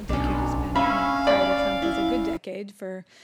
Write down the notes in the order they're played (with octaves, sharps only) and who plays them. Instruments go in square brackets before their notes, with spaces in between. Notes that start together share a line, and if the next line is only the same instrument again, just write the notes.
[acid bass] B1 [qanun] C#4 D4
[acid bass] C#4 [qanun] E5 [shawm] F5 [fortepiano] B5
[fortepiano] D5 [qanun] B5
[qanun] E4